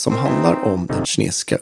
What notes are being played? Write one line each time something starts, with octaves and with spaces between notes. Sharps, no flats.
C4 A#4
E3 D#4
G#1 C3 D#4 A4